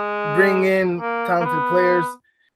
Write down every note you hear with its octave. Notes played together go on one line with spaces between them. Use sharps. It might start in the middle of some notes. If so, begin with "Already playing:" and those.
Already playing: G#3
A#3
A#3
B3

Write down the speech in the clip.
Bring in talented players.